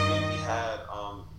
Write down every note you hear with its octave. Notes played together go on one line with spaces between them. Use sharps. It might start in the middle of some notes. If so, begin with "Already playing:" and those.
Already playing: G2 D#3 D#5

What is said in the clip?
Then we had um,